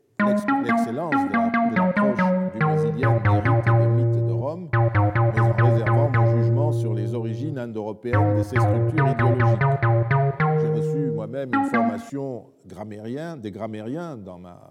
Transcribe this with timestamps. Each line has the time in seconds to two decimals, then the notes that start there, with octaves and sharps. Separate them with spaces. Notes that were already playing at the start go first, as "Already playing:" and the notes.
0.20 G#3
0.48 C#4
0.69 A#3
1.12 C#4
1.34 A#3
1.54 A#3
1.76 F#3
1.97 G#3
2.19 F#3
2.61 D#3
3.03 A#2
3.25 G#2
3.45 A#2
3.67 A#2
4.73 A#2
4.95 G#2
5.15 A#2
5.37 A#2
5.58 A#2
5.86 A#2
6.14 A#2
8.13 G#2
8.56 A#2
8.64 G#2
8.73 A#2
8.98 C#3
9.19 A#2
9.40 A#2
9.61 C#3
9.83 A#2
10.11 C#3
10.40 D#3
11.53 C#4
11.74 A#3